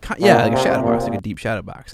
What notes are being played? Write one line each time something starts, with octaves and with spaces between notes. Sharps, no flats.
A#2
C3
A#2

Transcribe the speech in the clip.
yeah, like a shadow box, like a deep shadow box.